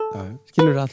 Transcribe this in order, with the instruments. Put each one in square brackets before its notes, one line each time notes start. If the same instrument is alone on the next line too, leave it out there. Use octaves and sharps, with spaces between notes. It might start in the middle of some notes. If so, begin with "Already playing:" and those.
Already playing: [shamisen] A4
B4